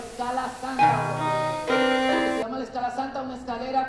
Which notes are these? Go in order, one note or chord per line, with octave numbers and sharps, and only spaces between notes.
B2 D#3 G#5
D#4
C4 D4 A#4 B4
E4 D5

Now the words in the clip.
escala santa o lo que, o lo que se llama la escala santa, una escalera